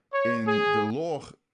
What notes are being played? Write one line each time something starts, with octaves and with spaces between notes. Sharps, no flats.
C#5
G#4